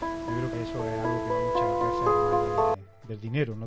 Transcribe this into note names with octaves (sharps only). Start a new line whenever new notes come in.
E4
E4
E5
A4
E4
B4
F4
F4
G#4
F4
A3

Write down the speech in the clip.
Yo creo que eso es algo que va muchas veces más allá del dinero, no